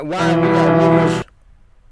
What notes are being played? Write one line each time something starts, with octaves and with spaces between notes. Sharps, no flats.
B1 E3
B2 G3
B1
B2 G3